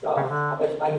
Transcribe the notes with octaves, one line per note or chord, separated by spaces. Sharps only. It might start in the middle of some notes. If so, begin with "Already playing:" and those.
C#3
C3
D3